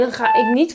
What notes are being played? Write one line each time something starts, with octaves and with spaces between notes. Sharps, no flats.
A5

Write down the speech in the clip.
dan ga ik niet